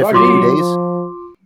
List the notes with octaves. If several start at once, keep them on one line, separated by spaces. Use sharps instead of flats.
F#3 F4 C6 D6
F3